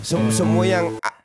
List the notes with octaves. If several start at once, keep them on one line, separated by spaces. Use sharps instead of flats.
A2
A2